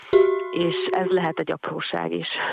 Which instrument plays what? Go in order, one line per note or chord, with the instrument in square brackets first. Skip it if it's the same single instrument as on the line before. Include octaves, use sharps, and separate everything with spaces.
[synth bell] F#4 G4